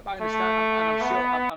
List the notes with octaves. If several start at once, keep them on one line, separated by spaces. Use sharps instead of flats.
A3
B3